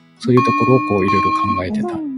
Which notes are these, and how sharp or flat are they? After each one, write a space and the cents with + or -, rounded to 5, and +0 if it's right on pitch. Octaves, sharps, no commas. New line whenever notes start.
C#6 -25
C#6 -45